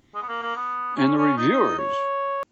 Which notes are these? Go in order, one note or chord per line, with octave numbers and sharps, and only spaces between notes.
G#3
B3
A#3
A#3
B3
C#4
C#4
D#4
C#5